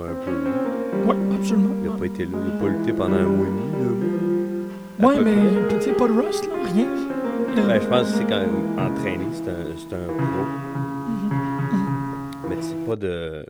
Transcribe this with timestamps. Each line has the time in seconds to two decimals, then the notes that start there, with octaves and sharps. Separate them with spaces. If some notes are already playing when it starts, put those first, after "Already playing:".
0.08 C4
0.27 C#4
0.46 C4
0.65 A#3
0.93 G3
1.21 G3
1.49 A#3
2.34 G#3
2.61 E3
2.90 F3
3.08 G3
3.26 G3
3.46 A#3
3.73 G3
4.01 F3
4.30 F3
5.14 G#3
5.27 A#3
5.41 G#4
5.56 A#4
5.69 G#4
5.89 G4
6.07 G#4
6.26 G4
6.54 F4
6.82 C#4
7.10 C4
7.24 A#3
7.38 A#3
7.48 C4
7.56 A#3
7.75 G#3
7.94 G#3
8.13 A#3
8.31 G#3
8.50 E3
8.79 C#3
9.06 E3
10.09 E3
10.19 C#3
10.75 C#3
11.31 C#3
11.59 C#3
11.87 C#3
12.44 E3